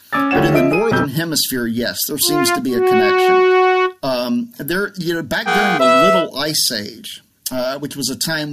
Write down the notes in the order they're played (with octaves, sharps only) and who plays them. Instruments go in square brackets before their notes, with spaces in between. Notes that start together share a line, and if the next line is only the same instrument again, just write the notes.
[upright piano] C#4 D6 E6 A6
D2 F4 G4 C#5 F#5 E7
F3 F4 D#5 E5 D7
G#4 D#7
B1 F2 E6 G6
[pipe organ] F4
F#4
[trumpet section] A#3 F4 G#4 F#5 G5
B4 E5